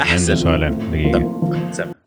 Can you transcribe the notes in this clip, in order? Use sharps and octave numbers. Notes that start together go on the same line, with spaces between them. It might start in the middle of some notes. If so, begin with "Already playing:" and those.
Already playing: F2
C3 F3
A2
F3 A#3 F4
F3